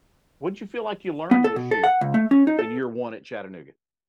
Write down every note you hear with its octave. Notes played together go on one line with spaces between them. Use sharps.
B3
A4
B2
A4
F#5
C#2
A3
C#4
D#4
A4